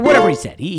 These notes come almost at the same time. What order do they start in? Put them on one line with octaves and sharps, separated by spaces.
F4 F#4 C#5 F5 A4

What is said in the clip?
whatever he said. He